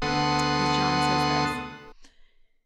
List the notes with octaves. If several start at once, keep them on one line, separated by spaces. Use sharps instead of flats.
D2 B3 A4 F#5 C6 D#6